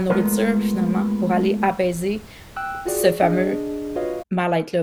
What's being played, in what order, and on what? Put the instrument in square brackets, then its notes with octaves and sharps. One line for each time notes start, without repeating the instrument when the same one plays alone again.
[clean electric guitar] G#3 A3 B3 F4 A#4
[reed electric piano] G5 E6 F#6
F4 F#4 G#4 D5
D4 G#4 D#5
F4 F#4 B4 C#5 D#5 F5